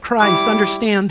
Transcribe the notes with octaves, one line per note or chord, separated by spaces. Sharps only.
G3 E4 D6